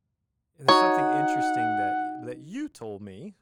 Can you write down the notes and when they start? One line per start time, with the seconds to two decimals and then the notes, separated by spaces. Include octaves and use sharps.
0.68 D#4 F#4 C#5 F#5